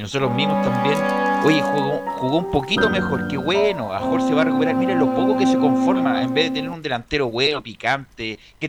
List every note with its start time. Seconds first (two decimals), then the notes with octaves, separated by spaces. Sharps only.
0.16 G3 B3 C#4
2.07 A#5 E6
2.40 G4
2.75 D#1 G2 F#3 D#6 F6 G6
3.54 D5 E5 A#5 B5
3.95 A#2 C4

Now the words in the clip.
nosotros mismos también, oye, jugó, jugó un poquito mejor, qué bueno, a Jorge se va a recuperar. Mira lo poco que se conforma, en vez de tener un delantero bueno, picante, que